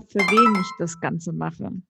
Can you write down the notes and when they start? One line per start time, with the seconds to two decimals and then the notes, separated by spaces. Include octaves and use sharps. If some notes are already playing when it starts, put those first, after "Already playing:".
0.19 C6
0.28 D6
0.37 E6
0.46 B5
0.55 C6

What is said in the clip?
Für wen ich das Ganze mache.